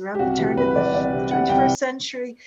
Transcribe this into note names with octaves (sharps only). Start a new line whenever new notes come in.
G4
C2 F#4
E3 G4
C2 B4
E3 D5
C2 D5
C3
C3 F#5
C2 G5